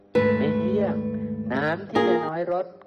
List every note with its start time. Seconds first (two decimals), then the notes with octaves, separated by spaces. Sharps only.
0.15 D#2 G#2 A3 B4
1.95 A#3 F4 G#4 A#4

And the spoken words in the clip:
ไม่เที่ยงน้ำที่แม่น้อยรด